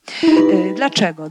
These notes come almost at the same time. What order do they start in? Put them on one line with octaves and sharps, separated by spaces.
E4 D#4 G4 B4